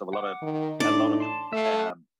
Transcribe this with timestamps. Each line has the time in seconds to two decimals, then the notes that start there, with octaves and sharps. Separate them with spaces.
0.13 F#5 D6
0.42 D#3
0.80 A2 D4 D#4 D5
1.20 A5 C6
1.53 A3 E5 F5